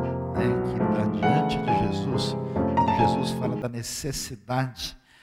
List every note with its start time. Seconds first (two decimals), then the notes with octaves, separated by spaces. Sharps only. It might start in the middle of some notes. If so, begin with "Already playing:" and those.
Already playing: F2 C3 F3 A#3
0.35 C2 B2 F#3 B3
0.80 G#2 F3 A3
1.23 C#3 E3 A3 D4 F#5
1.67 G2 E3 G3 G#5
2.12 C3 E3 G#3
2.56 F2 C3 F3 A3 C#4
2.77 A#5
2.88 A5
2.99 C3 F3 A3 D4 G#5
3.43 D#3 G#3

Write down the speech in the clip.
né, que está diante de Jesus, quando Jesus fala da necessidade